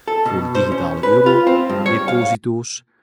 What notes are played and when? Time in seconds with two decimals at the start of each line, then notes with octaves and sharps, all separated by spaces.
0.08 A4
0.26 B2
0.55 C5
0.72 C#4
1.03 B4
1.26 F4
1.47 C4
1.70 G2
1.86 C#5
2.08 F5